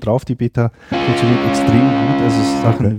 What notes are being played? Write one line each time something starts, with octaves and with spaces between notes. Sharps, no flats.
C#4 F4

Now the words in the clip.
drauf, die Beta, funktioniert extrem gut. Also Sachen Okay.